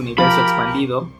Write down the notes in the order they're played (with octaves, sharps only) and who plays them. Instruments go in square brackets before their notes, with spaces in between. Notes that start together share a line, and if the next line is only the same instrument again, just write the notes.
[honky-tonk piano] F3 [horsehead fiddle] G4 A#4 [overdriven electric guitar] B5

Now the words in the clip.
universo expandido,